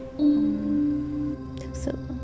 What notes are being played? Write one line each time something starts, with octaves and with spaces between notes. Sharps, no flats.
D4